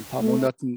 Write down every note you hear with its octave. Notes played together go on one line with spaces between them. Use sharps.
A3